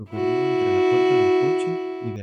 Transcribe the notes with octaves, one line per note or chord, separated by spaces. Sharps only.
E4 F#4